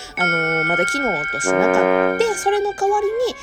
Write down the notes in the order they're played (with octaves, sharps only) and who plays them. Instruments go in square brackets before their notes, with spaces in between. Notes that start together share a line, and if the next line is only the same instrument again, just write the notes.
[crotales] F6 C#7
[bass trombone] F#2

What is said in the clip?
あのー、まだ機能としてなかった。それの代わりに、